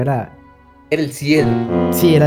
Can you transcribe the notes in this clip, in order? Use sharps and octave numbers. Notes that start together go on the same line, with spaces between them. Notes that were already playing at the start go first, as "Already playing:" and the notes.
A#2 F#4
F2 B3